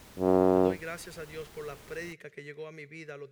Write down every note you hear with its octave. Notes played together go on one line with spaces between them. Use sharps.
F#2